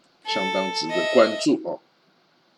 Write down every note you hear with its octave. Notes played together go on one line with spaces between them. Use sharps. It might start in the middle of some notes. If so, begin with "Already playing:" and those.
A4
D#5 E5